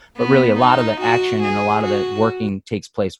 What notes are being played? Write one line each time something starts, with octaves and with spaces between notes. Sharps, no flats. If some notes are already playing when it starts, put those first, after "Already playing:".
B3
D#4
F#4
G#4
F#4